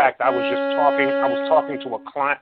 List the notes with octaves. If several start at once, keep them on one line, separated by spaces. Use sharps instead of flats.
C#4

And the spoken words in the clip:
fact, I was just talking. I was talking to a client.